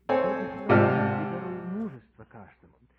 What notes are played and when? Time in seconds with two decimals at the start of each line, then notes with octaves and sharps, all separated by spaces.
0.09 C4 A4 C#5 G#5
0.69 G#2 C3 F4 D5 A5 F6